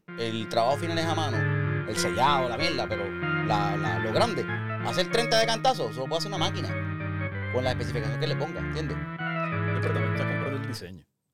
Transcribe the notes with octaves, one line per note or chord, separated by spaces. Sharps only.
F3
F3
G#2
G#2
D3 A4
F2
F3 B4
F2 C5
F2 C#5
F2 C5
D#3 F5
F2
A2 A5
F3
A2 G#5
E5
F3
D#5
D#3 C#5
D#3
D#3
D#3
G2 C#5
D#3 C#5
G2 D5
C#5
G2 B4
C5
D2
C#3
F3
D2
E3
E3 F#5
F5
E5
D#5
G#2 D5
D5
E3 D5
C#5
A2 D5
A2